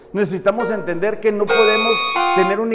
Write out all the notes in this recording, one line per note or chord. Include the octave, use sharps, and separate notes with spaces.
A#4
A#4 C5 F#5 C#6 D#6
F4 F#5 G5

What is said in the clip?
Necesitamos entender que no podemos tener una